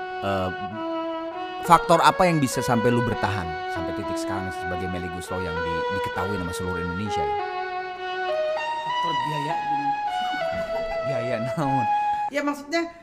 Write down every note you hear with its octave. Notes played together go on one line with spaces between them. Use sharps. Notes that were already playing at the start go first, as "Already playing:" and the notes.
Already playing: F#4
E4
F#4
A#4
C#5
B4
F#4
F#4
E4
E4
F#4
A#4
B4
A#4
A#4
G#4
F#4
F#4
D#5
A#5
B5
A#5
G#5
F#5
E5
E5
G#5